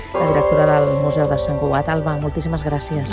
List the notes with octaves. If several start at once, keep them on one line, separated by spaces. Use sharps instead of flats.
G3 C5 C#5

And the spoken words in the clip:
la directora del Museu de Sant Cugat. Alba, moltíssimes gràcies.